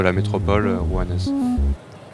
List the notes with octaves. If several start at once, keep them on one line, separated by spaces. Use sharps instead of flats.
G#2
E2
A#3
D#2
E1
F#2
C#4
B3
C#2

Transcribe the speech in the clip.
la métropole euh, rouennaise.